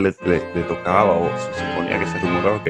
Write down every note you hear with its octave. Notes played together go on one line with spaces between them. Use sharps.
F2 D3 F3 C5
A#2 F3 G#3
G2 D3 F3 G#3
B2 G#3 C5
F2 D3 G3 G#4
E2 C#3 E3 A4
A2 F3 G#3